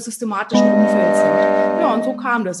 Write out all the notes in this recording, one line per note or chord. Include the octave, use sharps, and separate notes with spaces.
G2 G#3 B3 D#5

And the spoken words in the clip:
systematischen Umfeld sind. Ja, und so kam das.